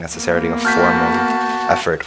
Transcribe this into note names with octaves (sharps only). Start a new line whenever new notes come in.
A#3 B3
F#4 A5 F6 G6 B6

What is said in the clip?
necessarily a formal effort